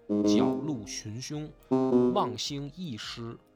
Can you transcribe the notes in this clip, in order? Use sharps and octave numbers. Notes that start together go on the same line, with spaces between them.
G#2
G#2
C3
C3
B2